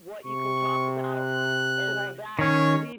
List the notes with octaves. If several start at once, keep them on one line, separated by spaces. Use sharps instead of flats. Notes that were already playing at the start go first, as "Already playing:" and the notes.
C3 C#6
F#6
D#3 C#4 C#5